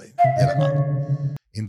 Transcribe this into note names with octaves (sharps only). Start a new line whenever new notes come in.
F5
C3 E5
D#5
C#3
D5
D3 C#5